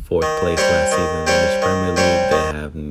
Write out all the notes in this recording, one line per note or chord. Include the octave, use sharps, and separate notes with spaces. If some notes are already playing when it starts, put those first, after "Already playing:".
D#3
G3 C4 G4 C#5
D#3
G3 C4 G4 C#5
D#3
G3 C4 G4 C#5
D#3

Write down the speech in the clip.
fourth place last season in the English Premier League. They have